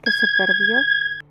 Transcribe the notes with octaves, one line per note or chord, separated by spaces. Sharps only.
G#6